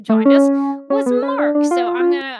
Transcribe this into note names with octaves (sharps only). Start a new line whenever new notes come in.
A3
C#4
C#4
B3
C#4
D4
D4
F4
F4
F4